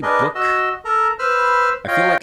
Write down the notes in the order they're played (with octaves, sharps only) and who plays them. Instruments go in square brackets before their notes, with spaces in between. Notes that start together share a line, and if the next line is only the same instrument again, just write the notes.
[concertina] D4 G#4 A#4 B4 D#5
F#4 D#5 E6
A4 A#4 A#5
B4 C5 B5 E6 F6
F4 C#5 D#5 F5 G5